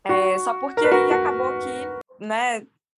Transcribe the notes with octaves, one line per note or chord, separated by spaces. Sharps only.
F#4
A#4
B4
F#4 A#4
F#4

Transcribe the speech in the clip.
É, só porque aí acabou que, né,